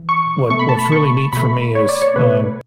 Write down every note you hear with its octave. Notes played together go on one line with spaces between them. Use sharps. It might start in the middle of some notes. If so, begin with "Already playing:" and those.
Already playing: E3
C#6
B2 A3 C#6
B5
A5
B5
C#6
B2 A3 B5
C#5
D5
C#5
B2 A3 B4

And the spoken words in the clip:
what what's really neat for me is uh,